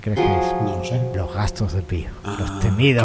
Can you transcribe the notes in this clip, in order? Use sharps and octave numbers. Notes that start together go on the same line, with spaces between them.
F3 F#3 G#4 C6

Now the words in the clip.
crees que es? No lo sé. Los gastos de envío. Ah, los temidos